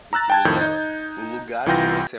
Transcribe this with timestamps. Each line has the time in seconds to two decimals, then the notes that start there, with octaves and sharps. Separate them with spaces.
0.13 A#5 E6 F#6 A6
0.30 G5 A5 G#6
0.45 F2 A2 D#3 G6
0.61 D#4
1.66 C2 E3 F4 G5 G6 A#6